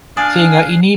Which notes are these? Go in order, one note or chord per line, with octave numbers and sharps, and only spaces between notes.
D4 F5 G#5 D#6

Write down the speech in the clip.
sehingga ini